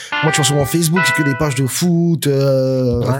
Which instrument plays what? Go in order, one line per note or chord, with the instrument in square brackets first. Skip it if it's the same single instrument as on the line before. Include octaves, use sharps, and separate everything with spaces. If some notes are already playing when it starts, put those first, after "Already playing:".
[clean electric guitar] D4 F4
G4
B4 E5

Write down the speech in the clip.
moi, tu vois, sur mon Facebook, c'est que des pages de foot, euh.